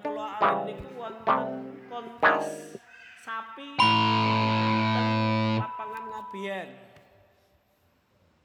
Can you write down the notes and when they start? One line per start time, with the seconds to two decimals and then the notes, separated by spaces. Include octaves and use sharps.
0.05 D4
0.41 C#3 E3 G3 G#3
1.27 C3 G3 A3
2.23 D#3 G#3 C#4 D4 E4 F#4
3.80 A2 B5 C6